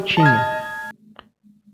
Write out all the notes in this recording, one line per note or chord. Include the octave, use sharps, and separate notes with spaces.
D#5 A5 F6 G#6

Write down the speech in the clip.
tinha.